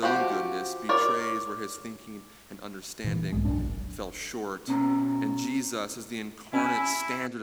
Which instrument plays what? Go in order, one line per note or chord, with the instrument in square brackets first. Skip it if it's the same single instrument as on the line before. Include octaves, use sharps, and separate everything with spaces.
[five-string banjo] F3 F#4 G4
A#4 C#5 D5
[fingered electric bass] A#2 E3
C2 G#2 G#3
F#1 B1 F#2 D4
[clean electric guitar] B2 C#4 A#5
[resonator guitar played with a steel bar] C#4 G#5 [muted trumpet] E4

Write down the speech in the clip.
own goodness betrays where his thinking and understanding fell short. And Jesus is the incarnate standard